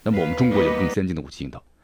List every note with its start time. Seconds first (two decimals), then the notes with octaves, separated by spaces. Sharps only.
0.10 D#2 B4 F5
0.50 G3 A#3 B3 D#4 B4 D#5